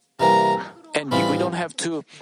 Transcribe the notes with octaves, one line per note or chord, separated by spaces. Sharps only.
C3 E3 G3 A#3 A#5
A2 E3 G3 C4 F4 B5